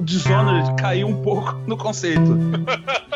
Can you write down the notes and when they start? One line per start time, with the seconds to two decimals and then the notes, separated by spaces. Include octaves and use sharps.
0.26 C3
2.16 E3